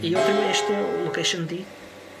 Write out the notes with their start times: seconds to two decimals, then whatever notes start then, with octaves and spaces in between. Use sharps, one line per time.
0.15 D3 C4 G4 G#4 E5 F5